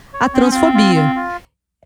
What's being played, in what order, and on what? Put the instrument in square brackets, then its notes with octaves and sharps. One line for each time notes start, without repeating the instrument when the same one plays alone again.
[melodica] C#5
[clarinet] C4 [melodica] C5
[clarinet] C#4
[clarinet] C4 [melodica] F4
[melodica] F4
F4
F4